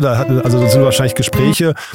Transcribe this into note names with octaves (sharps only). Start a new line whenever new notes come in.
E4
D4
C4
B3
G#3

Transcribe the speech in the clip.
Da hat, also sind wahrscheinlich Gespräche